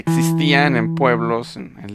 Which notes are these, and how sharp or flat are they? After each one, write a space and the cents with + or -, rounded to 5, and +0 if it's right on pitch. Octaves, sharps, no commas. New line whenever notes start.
E3 -5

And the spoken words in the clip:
existían en pueblos, en,